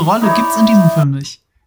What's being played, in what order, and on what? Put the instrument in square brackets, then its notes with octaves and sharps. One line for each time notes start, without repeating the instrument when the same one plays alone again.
[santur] D#4 E4 C#5 D5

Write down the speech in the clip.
Rolle gibt's in diesem Film nicht.